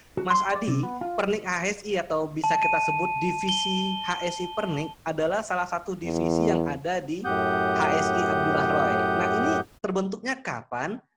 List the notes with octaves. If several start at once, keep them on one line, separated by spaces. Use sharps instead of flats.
F#4
C6
D5
C3
B3
F4
A5
D#7
G7
E2
F#2 A2 G4 F#5 D#6 G6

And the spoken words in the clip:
Mas Adi, Pernik HSI atau bisa kita sebut divisi HSI Pernik adalah salah satu divisi yang ada di HSI Abdullah Roy. Nah, ini terbentuknya kapan